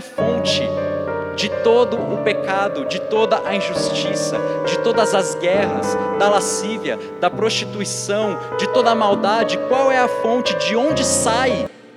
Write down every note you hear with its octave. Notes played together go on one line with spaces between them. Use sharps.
F#2 D3 G3 C#5 D#5
C#5 D#5
C5 D5
A#4 C5
C#5
C5 D5
C#3 E3 A3 D4 D5 E5
D5
C#5 D#5
C5 D5
C#5 D#5
B4 C#5
D5 E5
D5
D#3 G3 A#3 D4 C#5 D#5
C5 D5
B4 C#5
A#4 C5
A#4 C5
G2 E3 G#3 C4 D#4 G4 A4
A4 B4
A4 B4
B2 G3 B3
G#4 A#4
A4 B4
D#5
D5 E5
A2 E3 A3 D4
C#5 D#5
B4 C#5
B4 C#5
C5 D5
F2 D3 F3 G#3 C4 C#5 D#5
C#5 D#5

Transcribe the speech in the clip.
fonte de todo o pecado, de toda a injustiça, de todas as guerras, da lascívia, da prostituição, de toda a maldade, qual é a fonte, de onde sai?